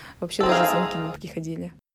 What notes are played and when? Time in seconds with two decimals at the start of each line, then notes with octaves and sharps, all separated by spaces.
0.40 A4
0.43 C4
0.46 D#4
0.49 G#4
0.52 F5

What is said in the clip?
вообще даже звонки не приходили.